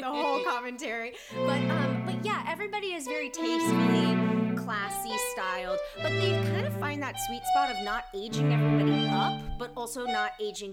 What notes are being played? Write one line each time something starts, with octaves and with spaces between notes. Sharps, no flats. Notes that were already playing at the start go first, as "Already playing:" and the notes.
B4
B2 F#3 A3 C5
B4
E4
B2 F#3 A3
G4
B4
C5
D5
A2 G3 E5
G5
F#5
D3 A3
G5
F#5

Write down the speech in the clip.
the whole commentary. But um, but yeah, everybody is very tastefully classy styled but they kind of find that sweet spot of not aging everybody up but also not aging